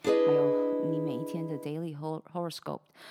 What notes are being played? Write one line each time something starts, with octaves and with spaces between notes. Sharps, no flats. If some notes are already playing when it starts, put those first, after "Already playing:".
D4 E4 G#4 B4 D#5